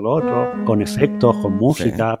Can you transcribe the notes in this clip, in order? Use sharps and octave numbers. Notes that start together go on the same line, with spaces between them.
B3
G#3